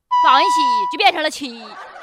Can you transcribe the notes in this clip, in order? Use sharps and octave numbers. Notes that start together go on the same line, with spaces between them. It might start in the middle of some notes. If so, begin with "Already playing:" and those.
B5